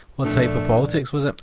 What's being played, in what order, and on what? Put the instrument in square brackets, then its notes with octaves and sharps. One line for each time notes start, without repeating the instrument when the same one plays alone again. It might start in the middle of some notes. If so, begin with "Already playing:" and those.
[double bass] A#1 [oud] D3 D#3 [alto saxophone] A3 [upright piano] D4